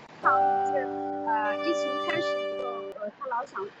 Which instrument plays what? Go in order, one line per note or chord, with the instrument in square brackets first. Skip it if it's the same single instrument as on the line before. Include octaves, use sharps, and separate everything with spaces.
[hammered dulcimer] G2 F#5 G5
[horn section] D5